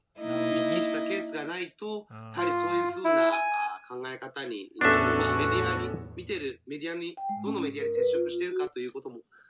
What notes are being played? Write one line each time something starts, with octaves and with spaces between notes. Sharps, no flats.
A#3 D#4 E4
F4
E4
G#5
E2 A2 B3 C#4 D4 F#4 A4 E5
G5
G#3
C#4
A#4
B4
F4
F#4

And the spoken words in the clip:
なるほどね密記。したケースがないと、やはりそういうふうな考え方になるの。まあメディアに、見てるメディアに、どのメディアに接触しているかということも、